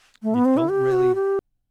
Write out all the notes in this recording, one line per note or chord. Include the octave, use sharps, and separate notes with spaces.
A3
B3
C4
E4
G4
F#4
G4